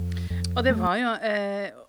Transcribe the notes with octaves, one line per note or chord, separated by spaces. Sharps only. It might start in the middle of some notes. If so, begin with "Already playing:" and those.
Already playing: F2
F2
A3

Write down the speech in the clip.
Og det var jo eh,